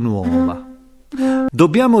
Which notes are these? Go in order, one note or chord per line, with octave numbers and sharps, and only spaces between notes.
B3
C4
D4
C4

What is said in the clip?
nuova. Dobbiamo